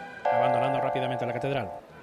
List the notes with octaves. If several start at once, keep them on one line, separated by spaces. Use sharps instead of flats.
C5 D5 F5 F#5 G#5 A5